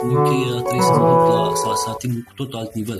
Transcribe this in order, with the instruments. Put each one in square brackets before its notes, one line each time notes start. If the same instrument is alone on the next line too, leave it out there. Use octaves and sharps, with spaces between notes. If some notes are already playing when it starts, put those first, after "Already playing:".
Already playing: [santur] F#4 A4
[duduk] D3
[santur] C#5
[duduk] F#3 [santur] B4
[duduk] E3
D3
E3
[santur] G#4
A4
A4
B4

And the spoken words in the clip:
În UK a trebuit să mă duc la, să, să ating cu totul alt nivel